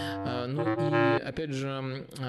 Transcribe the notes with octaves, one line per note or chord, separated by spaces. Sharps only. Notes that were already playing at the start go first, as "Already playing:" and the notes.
Already playing: G2
A#2
A2
A#2
A#2